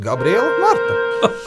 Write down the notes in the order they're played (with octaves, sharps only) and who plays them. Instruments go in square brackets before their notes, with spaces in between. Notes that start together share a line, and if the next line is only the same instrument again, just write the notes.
[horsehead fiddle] A#4 C5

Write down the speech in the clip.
Gabriela, Marta.